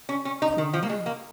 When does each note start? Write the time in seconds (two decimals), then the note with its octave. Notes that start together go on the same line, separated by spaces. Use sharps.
0.09 C#4
0.25 C#4
0.42 D#4
0.58 D#3
0.73 F3
0.83 A#3
0.89 G#3
1.06 A#3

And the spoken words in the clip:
苦难